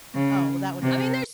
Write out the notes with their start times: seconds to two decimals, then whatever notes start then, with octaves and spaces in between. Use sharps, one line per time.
0.14 C#3
0.82 C3